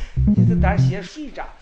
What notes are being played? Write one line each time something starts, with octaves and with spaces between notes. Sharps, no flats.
C2
G#3
A#2 F#3
F3
C#2
C3